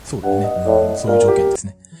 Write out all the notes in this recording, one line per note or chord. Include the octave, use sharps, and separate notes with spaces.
G2 F#5
D#5
A2 D5
A#2 A#4
G4